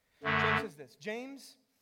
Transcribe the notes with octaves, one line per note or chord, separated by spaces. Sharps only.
F#2 D3 A3